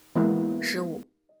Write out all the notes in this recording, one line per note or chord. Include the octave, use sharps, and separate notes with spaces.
E3 G#3 A#3 B3 E4